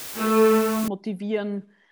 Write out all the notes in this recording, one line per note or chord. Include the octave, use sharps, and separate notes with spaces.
A3